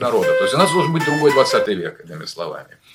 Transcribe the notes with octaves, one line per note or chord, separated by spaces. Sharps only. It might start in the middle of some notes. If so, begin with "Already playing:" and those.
C5
B5
A5
B5
C5